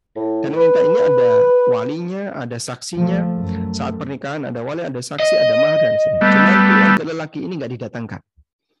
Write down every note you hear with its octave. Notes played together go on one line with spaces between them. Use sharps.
A2
B4
F3 A3
F#2 A3
D#5
G3 A3 B3